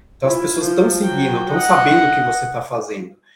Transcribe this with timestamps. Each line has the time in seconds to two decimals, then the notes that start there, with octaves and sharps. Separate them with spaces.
0.23 E4 F4
0.59 F3 C5
1.02 F#3 G5
1.51 D#5 F#5